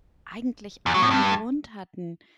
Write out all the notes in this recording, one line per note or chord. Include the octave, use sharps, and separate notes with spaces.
E2
F#3
A2
G2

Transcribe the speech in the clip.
eigentlich allen Grund hatten,